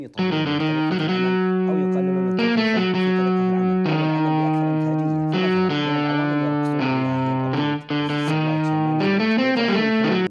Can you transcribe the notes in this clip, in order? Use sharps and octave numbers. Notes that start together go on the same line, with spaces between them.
F#3
D#3
D3
D#3
F#3
D#3
F#3
A#3
A3
F#3
F#3
D#3
F#3
D3
C3
D3
D3
D3
D#3
G3
A3
C4
A#3
G3
A3
D#3
F#3